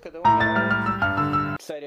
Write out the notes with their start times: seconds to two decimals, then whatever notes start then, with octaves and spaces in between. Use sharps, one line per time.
0.25 A2 A#5
0.40 A2 A6
0.55 G3 F6
0.71 G3 F6
0.86 G3 E6
1.02 G2 F6
1.17 D3 E6
1.33 E6